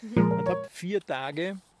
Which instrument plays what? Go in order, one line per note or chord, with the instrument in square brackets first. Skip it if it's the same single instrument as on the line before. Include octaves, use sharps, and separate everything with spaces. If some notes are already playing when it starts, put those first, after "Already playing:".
[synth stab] A#2 F3 G#3 [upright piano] A#4
[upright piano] A#4
C#5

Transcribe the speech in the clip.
und habe vier Tage